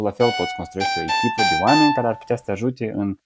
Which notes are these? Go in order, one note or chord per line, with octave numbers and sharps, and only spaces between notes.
F#5
G5
A5
G5
A5